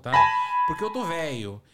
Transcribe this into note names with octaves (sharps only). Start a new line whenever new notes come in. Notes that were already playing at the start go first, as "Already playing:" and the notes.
G#5 A5 B5 A#6